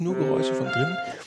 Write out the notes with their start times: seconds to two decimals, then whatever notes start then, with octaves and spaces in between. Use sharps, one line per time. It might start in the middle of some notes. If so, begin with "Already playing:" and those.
0.11 C3
0.67 F5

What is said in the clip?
nur Geräusche von drin